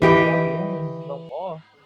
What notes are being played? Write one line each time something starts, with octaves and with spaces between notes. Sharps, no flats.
E3 G4 D#5 G5